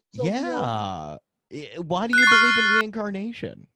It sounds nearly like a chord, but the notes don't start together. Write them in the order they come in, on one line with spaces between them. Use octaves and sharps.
F#6 C7 A6 C#6 F6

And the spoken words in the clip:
So, you know, yeah. Why do you believe in reincarnation?